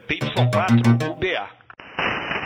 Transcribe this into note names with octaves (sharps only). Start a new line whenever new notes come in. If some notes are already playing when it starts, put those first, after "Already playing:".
D2 D3
B2
G#2
A#2
A#2
D#3